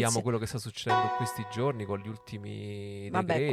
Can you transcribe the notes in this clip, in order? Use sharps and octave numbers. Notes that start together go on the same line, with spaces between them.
F#4 B4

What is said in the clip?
Vediamo quello che sta succedendo questi giorni con gli ultimi Vabbè, decreti.